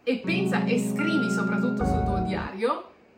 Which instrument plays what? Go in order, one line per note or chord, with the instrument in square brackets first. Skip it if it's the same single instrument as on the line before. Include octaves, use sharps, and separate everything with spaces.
[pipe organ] C3 G#3 [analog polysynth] F#3
[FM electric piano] F6
[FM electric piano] A1 D#2 F#5 [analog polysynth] A2 D#3 F#3